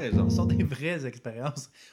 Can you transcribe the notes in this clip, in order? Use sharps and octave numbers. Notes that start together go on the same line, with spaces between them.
F2 G#2 A#3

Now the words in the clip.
raisons. Ce sont des vraies expériences.